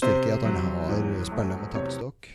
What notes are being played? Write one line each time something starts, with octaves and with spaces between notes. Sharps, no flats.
C3 C5
F#3
E2
A3
C3 C#5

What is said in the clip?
styrke, at han har spiller med taktstokk.